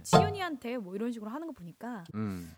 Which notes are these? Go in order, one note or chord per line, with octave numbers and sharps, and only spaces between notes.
A4 C5 D#5 F5 F#5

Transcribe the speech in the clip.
지윤이한테 뭐 이런 식으로 하는 거 보니까 음.